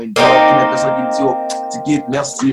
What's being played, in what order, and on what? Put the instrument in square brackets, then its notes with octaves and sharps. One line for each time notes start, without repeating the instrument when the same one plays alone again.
[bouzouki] A#3 C4 D#4 G4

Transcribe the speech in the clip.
inbox? Combien de personnes qui me disent, oh, Tiki, merci,